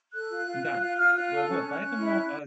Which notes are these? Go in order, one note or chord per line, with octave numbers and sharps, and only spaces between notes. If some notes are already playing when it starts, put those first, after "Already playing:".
A4 F#6
F4
F4
F4
F4 F#6
F4 F6
F4 F#6
A4
C#4
C#4
C#4 F#6
E4
E4